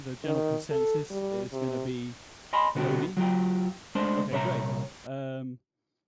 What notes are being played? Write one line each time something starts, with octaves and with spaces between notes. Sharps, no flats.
D#3
A4
G3
C3
D#5 G#5 B5 C6
B2 D3 B3 F#4 G4 A4
F#3 F4 G4 G5
G#3 A3 D4 C5 A5
C2 A#2 C#5 E5 A5 A#5